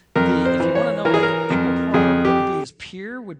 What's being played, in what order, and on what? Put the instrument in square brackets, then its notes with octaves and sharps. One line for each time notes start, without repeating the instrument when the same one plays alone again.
[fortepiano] F2 A#4
C5
E3
C#5
E3 A#4
G#4
A#4
F2
F2 G#4
G4